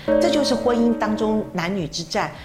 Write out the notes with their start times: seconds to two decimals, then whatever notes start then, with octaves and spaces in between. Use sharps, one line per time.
0.08 A3 D#4 C#5 D5